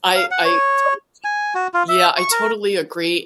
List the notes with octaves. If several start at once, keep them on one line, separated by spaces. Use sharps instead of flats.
F5
F#5
C#5
G#5
F#4
F4
E5
C#6
A#4